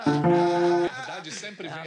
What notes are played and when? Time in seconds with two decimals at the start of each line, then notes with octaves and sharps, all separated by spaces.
0.06 D3
0.24 F3